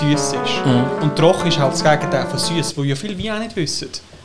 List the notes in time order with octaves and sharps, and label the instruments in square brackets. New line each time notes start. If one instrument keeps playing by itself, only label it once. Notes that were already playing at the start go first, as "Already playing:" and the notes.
Already playing: [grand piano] G3 G#3 [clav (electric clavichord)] D4
[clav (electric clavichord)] C#3 [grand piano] G#3
[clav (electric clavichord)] B3
[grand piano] A3
[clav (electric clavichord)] F#3
[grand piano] G#3
[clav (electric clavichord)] D4
[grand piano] G#3
[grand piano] G3 [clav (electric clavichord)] A3
[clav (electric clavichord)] F4
[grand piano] F3 [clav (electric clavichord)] D4
[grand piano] E3
[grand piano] F3 [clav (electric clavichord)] A3
[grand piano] E3 [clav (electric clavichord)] A3
[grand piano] F#3 [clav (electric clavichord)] F4
[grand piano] F3
[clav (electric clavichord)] D4
[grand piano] E3
[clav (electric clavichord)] A3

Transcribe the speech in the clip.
süß ist. Mhm. Und trocken ist halt das Gegenteil von süß, wo ja viele Weine auch nicht wissen.